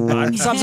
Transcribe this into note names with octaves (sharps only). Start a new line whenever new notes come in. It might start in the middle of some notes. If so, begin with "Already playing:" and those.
Already playing: A#2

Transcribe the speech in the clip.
barco, sabes?